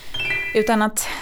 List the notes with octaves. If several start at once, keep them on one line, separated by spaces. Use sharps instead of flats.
G7
E7
D7
B6